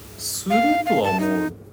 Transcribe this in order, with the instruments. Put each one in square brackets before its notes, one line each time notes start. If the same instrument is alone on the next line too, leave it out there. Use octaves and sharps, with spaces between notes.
[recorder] F5
F5
A5
D#4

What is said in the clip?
するとは思う